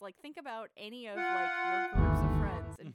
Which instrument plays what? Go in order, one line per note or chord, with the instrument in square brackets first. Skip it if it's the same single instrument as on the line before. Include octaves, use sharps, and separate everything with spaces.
[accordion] F4 F#5
[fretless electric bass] G1 D#2 [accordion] E3 A3